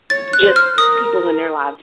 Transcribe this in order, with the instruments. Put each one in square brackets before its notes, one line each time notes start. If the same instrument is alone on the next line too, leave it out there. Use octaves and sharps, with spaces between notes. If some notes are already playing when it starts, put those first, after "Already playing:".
[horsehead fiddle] C#5 [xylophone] A6
[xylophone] F#6
[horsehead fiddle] C5
[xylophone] F6
[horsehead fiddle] A#4 [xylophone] D#6